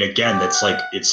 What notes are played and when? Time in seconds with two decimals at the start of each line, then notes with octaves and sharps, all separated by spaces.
0.24 G4
0.54 F#5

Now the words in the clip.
again that's like it's